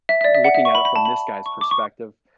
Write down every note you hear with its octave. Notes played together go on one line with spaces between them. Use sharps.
E5
E5
D5
E5
F#5
E5
C#6
B5
B5
A5
B5
C#6
D6
C#6